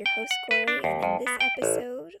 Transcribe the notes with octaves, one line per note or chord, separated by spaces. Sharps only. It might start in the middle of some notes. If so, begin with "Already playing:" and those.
G5
F#5
B4
D4
D#2
F2
B3
G5
A1